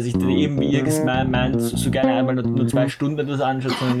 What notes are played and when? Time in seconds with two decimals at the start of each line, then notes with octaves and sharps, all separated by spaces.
0.14 F#2
0.58 D2
0.73 C3
0.86 D#3
1.14 D1
1.34 C#2
1.53 A#2
1.73 A#1
2.03 C4
2.44 A#2
2.73 C#3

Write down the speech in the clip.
sich eben wie ihr meint, so gerne einmal nur, nur zwei Stunden etwas anschaut, sondern